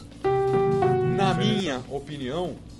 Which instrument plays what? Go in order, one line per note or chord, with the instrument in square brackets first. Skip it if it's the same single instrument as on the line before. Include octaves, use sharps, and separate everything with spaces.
[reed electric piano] C3 [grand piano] G4
[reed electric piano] D#3 F#3 A#3 [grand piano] G4
[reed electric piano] C3 [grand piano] F#4
[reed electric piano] D#3 F#3 A#3
C3